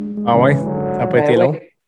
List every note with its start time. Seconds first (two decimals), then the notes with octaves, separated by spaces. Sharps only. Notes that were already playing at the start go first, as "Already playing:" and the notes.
Already playing: G#3 D4
0.17 G#3
0.32 C#3 E3
0.40 G#2
0.64 D3 F#3 G#3
0.88 G#2